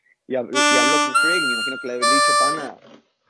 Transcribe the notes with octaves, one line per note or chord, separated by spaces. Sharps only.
D4
F6
D5